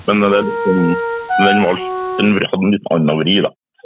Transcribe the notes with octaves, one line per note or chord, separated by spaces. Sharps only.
A#4
F#5
F#4